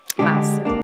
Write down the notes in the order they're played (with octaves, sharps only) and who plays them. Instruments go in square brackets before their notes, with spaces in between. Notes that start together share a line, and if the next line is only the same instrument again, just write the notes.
[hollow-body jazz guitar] D3 G#3 D4 G4
A#3 D4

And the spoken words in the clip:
Massa.